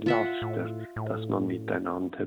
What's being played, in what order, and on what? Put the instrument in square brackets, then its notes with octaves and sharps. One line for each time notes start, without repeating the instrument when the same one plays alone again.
[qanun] F4 E5 F#5
[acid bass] A2
A2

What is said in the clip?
Laster, das man miteinander